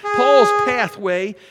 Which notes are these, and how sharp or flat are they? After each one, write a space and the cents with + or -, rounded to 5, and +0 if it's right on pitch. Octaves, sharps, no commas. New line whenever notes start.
G#4 -10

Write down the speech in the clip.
Paul's pathway